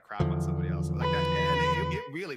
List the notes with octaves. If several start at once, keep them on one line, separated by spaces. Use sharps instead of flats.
E2 D3 F3
B4